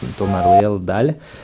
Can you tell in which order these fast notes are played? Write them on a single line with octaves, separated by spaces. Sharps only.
G#5 D#6 F5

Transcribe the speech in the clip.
tomēr liela daļa.